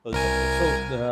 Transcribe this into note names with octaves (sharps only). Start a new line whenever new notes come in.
C2 A#4 G#5